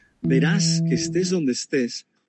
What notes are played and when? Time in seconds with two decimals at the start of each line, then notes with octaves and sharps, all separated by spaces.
0.25 E3